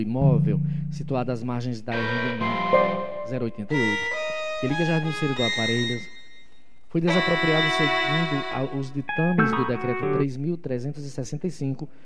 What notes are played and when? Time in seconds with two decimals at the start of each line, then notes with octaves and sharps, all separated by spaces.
0.21 D3 F3
1.93 A#4 B4 C#5 G6
2.41 F3 G3 E4 C6
2.73 C5 D5
3.71 A#4 B6
4.14 D#5
4.72 G#5
5.06 G#4
5.38 A#6 C7
7.07 E4 F#4
9.09 G#5
9.38 A3 F#4 E6 G6
9.53 A#5 B5 C#6 D#6
9.73 F#4
10.03 D3 F#3 G4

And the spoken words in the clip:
imóvel situado às margens da RN 088, que liga Jardim Seridó a foi desapropriado seguindo os ditames do decreto 3.365,